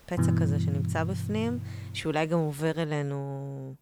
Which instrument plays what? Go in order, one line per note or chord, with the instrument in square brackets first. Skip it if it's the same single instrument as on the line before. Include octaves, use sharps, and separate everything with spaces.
[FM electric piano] G2 B2 E3